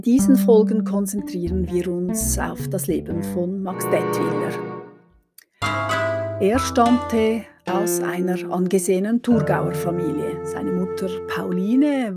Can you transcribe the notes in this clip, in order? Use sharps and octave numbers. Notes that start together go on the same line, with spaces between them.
G3
D4
D#2
F3
A3
B1
B3
C#3
D2
G2
B2 D3 F3 G#3 F#4 A#4
G#2 C#3 E4 A#4 C5 F5
G#3 E4 G4 E5 F#5
F2 E3
D4
F3
F2 D3 D#3 A4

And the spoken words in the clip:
diesen Folgen konzentrieren wir uns auf das Leben von Max Detwiller. Er stammte aus einer angesehenen Thurgauer Familie. Seine Mutter Pauline